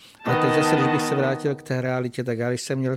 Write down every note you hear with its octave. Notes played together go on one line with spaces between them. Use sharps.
D#3 B3 D#5 A5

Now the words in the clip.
Ale teď zase, když bych se vrátil k té realitě, tak já když jsem měl